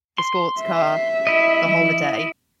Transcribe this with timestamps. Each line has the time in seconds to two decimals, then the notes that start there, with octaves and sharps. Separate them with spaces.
0.18 C6
0.60 E5
1.27 E4 D#5